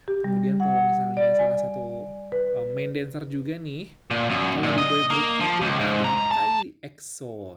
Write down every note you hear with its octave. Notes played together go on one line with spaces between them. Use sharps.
G4
G3
F#5
D5
G#5
B4
A#2
F#2
A#2
D#5
A#3
F3
C#2
G#2
A#5
A5